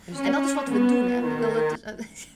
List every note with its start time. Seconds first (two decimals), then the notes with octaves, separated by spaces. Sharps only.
0.12 C#4
0.66 B3
1.20 D#3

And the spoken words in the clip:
Dus en dat- is wat we doen, hè? We willen het dus,